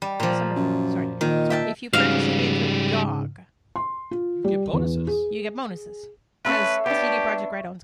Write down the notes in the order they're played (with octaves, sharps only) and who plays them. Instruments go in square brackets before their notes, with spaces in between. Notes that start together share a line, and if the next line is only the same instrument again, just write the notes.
[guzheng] G3
A#2 F3
[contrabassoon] F#2
[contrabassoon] A#2 [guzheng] D#3
[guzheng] E5 G5 A5
[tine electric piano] G#2 C#3 [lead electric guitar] G3 F#4 [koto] F5
[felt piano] C6
F4
G3
E2
G#4
[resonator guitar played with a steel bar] A3 C4 C#4 [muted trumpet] B4 [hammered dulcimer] C#5 E5 C6
[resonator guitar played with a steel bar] B3 D4 [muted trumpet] G4